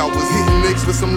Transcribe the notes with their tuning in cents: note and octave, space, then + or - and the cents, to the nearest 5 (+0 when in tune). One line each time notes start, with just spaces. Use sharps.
G3 -30 F4 +25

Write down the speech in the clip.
I was hitting licks with some